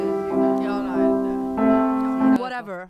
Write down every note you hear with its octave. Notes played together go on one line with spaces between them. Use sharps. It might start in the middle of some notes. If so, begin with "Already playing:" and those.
Already playing: G3 E4 G4
G3 C4 E4 G4 E5
G3 C4 E4 G4 E5
A3 C4 A4 E5
A3 C4